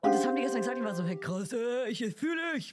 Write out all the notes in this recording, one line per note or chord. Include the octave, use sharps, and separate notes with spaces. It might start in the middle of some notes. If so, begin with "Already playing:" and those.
C#4 D4 G4 G#4 C5 F5 F#5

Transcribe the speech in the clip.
Und das haben die gestern gesagt, ich war so, hey krass, äh, ich fühle, ich